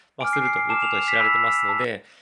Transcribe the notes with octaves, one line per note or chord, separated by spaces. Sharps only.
G#5 D6 F6 D7
C7
C7
C7
A5 D6 F6 E7
F7
C7
B6
B5 E6
A5